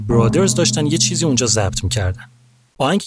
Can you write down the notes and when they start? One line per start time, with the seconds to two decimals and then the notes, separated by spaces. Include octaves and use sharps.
0.10 B2 G#3 A3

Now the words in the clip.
برادرز داشتن یه چیزی اونجا ضبط می‌کردن. آهنگی